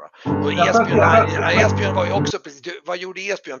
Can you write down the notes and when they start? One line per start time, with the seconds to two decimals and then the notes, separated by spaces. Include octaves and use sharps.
0.25 G1 G2 D3
0.89 G1 G2 D3
1.52 G1 G2 D3
2.16 D3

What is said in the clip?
då. Och Esbjörn, han, Esbjörn var ju också precis, du, vad gjorde Esbjörn?